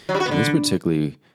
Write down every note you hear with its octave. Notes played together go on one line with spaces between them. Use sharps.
F#3
G3
F#4
B3
D3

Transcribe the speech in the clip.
And this particularly